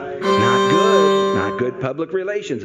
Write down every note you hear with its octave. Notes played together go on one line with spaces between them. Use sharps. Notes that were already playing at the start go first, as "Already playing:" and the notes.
G3 C5